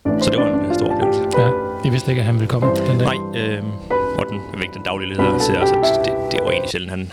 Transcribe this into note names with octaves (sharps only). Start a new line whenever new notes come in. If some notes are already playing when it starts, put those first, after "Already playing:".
A1 A2 E3 D4 D5
C5
D4 D5
D4 D5
F4 F5
A5
G4 G5
B4 B5
G2 E3 G3 C4 C5 C6
B4 B5
C2 B2 B3 D4 B4 B5
A4 A5
G4 G5
E4 E5
B4
C5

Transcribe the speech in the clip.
Så det var en uh, stor oplevelse. Ja, I vidste ikke, at han ville komme den dag? Nej, øh, og den, væk, den daglige leder ser også, at det, det var egentlig sjældent, han,